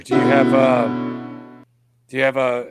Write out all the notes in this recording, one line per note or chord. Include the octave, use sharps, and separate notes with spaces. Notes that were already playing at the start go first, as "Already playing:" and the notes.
B2 D3 C#4 E4 F#4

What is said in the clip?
Do you have uh do you have a?